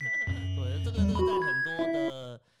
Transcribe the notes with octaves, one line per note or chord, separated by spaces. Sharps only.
B6
F#2
E2 G3
F#4 B5
G#6
E4 E5